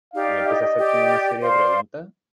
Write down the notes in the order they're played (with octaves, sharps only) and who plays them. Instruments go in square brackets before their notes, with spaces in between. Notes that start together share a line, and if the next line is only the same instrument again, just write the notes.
[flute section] D#4 G4 D5 [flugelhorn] F5
[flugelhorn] D#5
[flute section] G4 D5 G5
[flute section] C5 F5 C6 [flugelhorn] D5